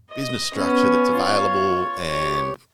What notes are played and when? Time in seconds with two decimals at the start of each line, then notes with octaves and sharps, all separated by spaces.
0.10 D#5
0.54 B3 C#4
1.14 F4 C#5
2.06 G4 C#5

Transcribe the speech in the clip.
business structure that's available and